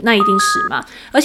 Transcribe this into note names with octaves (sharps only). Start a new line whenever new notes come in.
D#6
G#6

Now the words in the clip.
那一定是嘛，而。